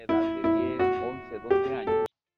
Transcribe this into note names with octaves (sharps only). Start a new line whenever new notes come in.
E4
E4
F#4
G4
A4